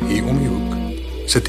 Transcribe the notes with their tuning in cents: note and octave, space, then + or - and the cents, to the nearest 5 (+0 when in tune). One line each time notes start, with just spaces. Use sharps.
F#3 +0 A#3 +15